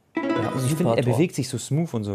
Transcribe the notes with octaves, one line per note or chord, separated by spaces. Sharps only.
E4
C#4
E4
B4
D#5